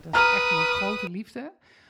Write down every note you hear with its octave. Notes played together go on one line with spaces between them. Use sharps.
B4 A#5 D#6 F6